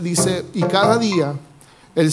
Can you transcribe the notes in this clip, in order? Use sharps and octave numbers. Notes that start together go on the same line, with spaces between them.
F2 C3 D#3
F3 A4 C#5
A#2 D3 F3 A4 F5
C6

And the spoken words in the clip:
dice, y cada día el